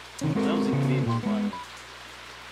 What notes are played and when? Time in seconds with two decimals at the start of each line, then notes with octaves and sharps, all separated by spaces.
0.21 C3 D#3 C#4
0.35 G#3 B3 C4 F#4 A4 A#4
0.73 C#3 B3 A4
1.06 A#2 G5 C6
1.23 G#3 B3
1.53 B5